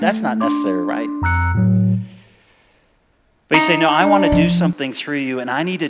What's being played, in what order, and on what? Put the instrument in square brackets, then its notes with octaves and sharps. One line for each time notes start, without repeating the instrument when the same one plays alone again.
[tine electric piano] A3
D4 C6 D6
F2 A#5 E6 F#6 C#7
A2 F#3
[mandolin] D#4
[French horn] D4
[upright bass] F3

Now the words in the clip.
That's not necessary, right? But he said, No, I want to do something through you, and I need to